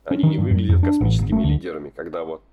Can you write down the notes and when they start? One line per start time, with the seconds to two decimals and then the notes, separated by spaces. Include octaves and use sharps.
0.11 C#4
0.23 D#3
0.38 G2
0.51 F#2
0.69 F2
0.83 D4
1.01 A1
1.19 G1
1.32 A3
1.44 D2